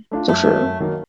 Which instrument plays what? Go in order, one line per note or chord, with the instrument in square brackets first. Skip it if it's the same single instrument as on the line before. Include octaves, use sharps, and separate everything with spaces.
[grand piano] A3 D4 F4
[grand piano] F#2 [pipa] A3
[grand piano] D#3 F#3 A#3
F#2
D#3 F#3 A#3